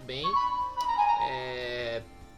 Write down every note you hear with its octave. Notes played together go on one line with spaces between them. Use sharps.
C#6
B5
B5
A#5
G#5
A#5